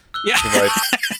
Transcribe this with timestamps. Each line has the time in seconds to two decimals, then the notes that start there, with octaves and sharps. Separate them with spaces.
0.14 E6 F#6 G7
0.38 A5 D#6 D#7
0.68 A5 C#6 E6 F#6 G6 G7